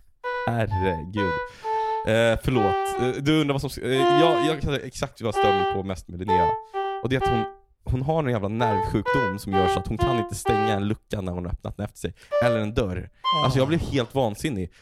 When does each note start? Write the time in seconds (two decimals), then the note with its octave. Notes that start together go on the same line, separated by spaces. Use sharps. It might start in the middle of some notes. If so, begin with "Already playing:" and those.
0.24 B4
0.71 A5
1.18 B4
1.64 A4
2.56 G4
3.97 F4
5.35 G4
6.29 A4
6.74 G4
7.21 G4
8.60 A4
9.06 B4
9.53 G4
9.99 F4
10.46 G4
12.32 D5
13.25 C6